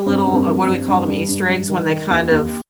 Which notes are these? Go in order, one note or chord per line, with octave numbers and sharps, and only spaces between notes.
G2 C4
G2 C4
A#3 D4
F3
C4
G2
G2
G2
G2
G2
D#3
D#3
D#2
D#2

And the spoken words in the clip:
little, uh, what do we call them, Easter eggs when they kind of